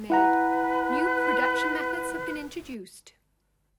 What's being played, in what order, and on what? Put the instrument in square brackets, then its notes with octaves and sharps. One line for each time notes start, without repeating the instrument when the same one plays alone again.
[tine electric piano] E4 F#5 A#5 [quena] B4